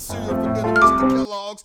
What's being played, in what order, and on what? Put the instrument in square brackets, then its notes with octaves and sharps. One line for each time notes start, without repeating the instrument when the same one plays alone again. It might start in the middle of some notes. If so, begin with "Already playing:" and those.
[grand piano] G1
F2 F3 A3
A2
A3 F4 A4
[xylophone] F6
[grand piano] C2 [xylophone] D6
[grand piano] C3 G3 C4